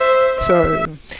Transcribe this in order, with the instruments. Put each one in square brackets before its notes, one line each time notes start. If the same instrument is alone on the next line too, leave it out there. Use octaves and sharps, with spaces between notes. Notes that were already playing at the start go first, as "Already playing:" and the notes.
Already playing: [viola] C5 [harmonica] E5
[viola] E5